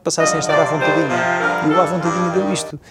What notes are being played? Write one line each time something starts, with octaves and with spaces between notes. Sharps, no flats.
G2 D3 F3 D#5
C3 F3 D5
G2 D#3 G3 C5
C3 F3
G2 D3 F3 A#4
G2 F3 A4
G2 F3 F4
G2 D#3 G3 G4